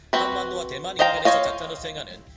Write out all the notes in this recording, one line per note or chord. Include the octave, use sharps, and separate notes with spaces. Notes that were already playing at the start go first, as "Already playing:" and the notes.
C4 F#4 B4
C5 D#5 F5 G5 A#5
C5 C#5 D#5 F5